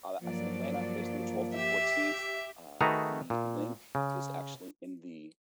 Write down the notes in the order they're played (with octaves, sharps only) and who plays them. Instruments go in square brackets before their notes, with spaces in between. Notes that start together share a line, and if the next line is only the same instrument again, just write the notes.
[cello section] G2 F#3 D5 [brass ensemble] F3 A#3
[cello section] G4 [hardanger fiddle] E5
[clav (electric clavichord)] D#3 A3 F#4 G#4 B4 A#5
A#2
C#3